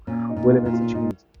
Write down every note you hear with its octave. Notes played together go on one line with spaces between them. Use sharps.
A#2 C#4
D#4
A#2
F4
A#2
F4
A#2 D#4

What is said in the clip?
o elemento 115.